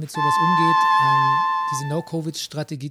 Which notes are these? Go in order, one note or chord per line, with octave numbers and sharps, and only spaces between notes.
A5 C6